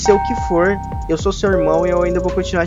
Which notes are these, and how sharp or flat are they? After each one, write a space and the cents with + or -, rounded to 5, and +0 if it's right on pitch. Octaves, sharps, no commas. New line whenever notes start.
G5 +0 A#5 +0
G4 +35 C#5 +0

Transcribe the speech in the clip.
ser o que for, eu sou seu irmão e eu ainda vou continuar